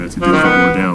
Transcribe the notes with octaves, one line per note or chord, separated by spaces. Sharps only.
F3
D#3
B3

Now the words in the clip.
That's a digital board now.